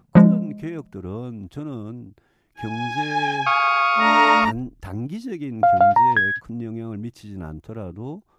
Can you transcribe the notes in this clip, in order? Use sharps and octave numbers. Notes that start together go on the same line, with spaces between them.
F3 G#3
G#5
F5 C#6 D#6
A3 D4 A#5
F5
F5
A#5
G#6